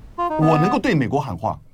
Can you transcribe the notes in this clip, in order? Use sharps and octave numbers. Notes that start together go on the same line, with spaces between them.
F4
D#4
B3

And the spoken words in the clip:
我能够对美国喊话。